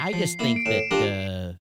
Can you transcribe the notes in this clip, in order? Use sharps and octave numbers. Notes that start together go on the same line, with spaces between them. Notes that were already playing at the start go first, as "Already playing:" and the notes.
Already playing: C7
F3
A#3 E4
D7
A2 E7
G3 D4 F4 A#4